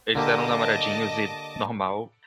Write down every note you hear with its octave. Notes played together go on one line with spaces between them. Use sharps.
D3 A#3 G4 D#5 A5 D6